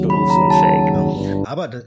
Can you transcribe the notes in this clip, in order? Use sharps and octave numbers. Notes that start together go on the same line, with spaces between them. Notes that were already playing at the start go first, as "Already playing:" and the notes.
Already playing: D#2 C#3 F#3
B5
A#5
A5
G1 G2